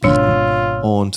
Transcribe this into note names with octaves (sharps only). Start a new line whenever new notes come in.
G#1 B2 D4 F4 C#5 E6